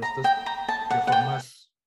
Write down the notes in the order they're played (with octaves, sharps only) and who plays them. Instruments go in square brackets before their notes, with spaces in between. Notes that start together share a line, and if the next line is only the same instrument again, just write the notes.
[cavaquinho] A#5
G5
A#5
A5
F#5
F#5
G5